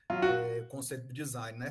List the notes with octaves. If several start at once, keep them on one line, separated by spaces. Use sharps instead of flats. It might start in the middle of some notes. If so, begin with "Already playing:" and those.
F#3 F4
F#4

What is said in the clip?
É, conceito de design, né?